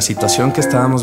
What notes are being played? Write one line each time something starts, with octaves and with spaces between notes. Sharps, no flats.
F2 F4 D#5 G5
C#4 A#4 C5 G6 G#6 C7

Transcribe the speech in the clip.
situación que estábamos